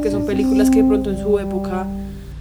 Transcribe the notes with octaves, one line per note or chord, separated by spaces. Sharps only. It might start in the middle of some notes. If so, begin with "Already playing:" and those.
Already playing: D4
C4
G3